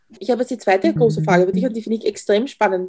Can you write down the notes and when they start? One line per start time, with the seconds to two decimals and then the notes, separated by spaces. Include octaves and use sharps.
0.84 G#3
0.96 D#3
1.08 D#3
1.18 D#3
1.30 F3
1.53 F#3